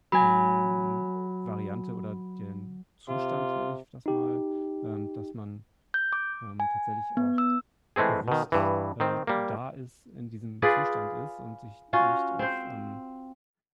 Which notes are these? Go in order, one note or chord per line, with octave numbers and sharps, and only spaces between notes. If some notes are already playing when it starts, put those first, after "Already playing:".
F#3 G#5 B5
C3 F4
D#4 G4
G6
D6
G#5
B3
E6
E3 G#3 A3 C4 G#4
B2 D#3
G2 E3
D#3 C4
G3 A#3
F4 G#4 B4 D5
C#4 F4 F#4
C4 C5